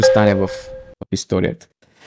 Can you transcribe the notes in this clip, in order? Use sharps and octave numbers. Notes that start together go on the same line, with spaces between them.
C5